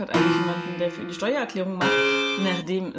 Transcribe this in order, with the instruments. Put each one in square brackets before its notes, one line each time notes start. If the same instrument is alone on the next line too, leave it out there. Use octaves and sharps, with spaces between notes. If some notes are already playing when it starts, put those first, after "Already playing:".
[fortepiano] E3 F3
[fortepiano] C#3 [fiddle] C5 D6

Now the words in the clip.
halt eigentlich jemanden, der für ihn die Steuererklärung macht, nachdem